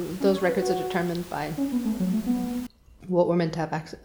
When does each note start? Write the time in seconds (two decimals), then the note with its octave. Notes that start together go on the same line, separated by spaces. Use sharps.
0.20 C#4
0.33 C#5
0.48 B4
0.62 F#4
1.58 C#4
1.72 B3
1.85 A3
2.00 F#3
2.13 A3
2.26 B3